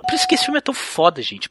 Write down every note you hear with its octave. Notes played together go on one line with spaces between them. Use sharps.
F#5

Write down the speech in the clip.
Por isso que esse filme é tão foda, gente.